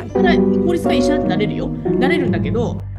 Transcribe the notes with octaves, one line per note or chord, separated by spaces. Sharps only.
F#3 G3 B3 F#4 G4 B4
A#3 B3 D4 F#4 C#5 F5
D#3 A#3 B3 D#4
E3 F#3 D#4 F4 F#4
A2 E3 F#3 G#3
E2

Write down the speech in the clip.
公立から公立から医者ってなれるよ。なれるんだけど